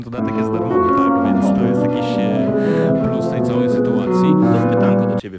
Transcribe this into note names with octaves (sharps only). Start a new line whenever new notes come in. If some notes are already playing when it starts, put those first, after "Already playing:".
A2
A3
F3
F#4
C#4
A#3
C2
G3
B2
D4
A#3
G3
C3
G#3
E3
C3
A3
F3
B2
B3
G#3
B3
F#3
D#3
A#2
B3
G3